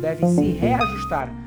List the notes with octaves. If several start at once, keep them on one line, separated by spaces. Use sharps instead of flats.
F3
D3
A#2
D#6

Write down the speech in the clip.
devem se reajustar